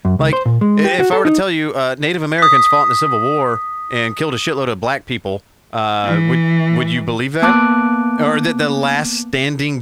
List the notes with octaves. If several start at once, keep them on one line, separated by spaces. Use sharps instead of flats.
F#2
C#2
C5
A#2
G#3
G4
F#4
A4
D#4
D#6 B6
E3
A#3 B3 A5 D6 F#6 D7